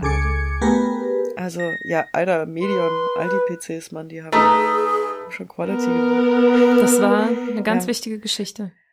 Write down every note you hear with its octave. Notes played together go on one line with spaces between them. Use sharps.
C#2 G#4 A4 D6 G#6 C#7
A3 B3 G4 G#4 A#4 B4
A#6
B4 C6
B4
A3 D#4 G#4 B4 A#5
B3 A#4